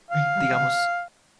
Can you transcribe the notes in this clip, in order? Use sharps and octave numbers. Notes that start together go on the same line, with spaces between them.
F5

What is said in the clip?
digamos,